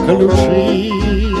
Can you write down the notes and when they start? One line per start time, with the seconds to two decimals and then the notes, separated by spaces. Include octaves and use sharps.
0.09 B2
0.18 E2
0.28 F#3
0.37 C3